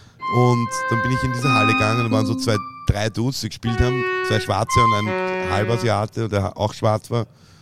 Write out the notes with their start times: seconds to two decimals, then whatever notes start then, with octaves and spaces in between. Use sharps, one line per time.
0.21 C6
0.69 C5
1.42 C4 D#6
2.11 C4
2.55 D6
3.67 F#4
4.69 C6
5.06 F#3